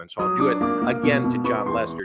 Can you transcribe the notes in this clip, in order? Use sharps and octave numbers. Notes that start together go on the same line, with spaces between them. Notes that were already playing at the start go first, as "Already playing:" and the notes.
F#3 D#6
D4 D6
A#3 D6
A#3
B2
B2
B3 C#6
E2 C6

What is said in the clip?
And so I'll do it again to Jon Lester.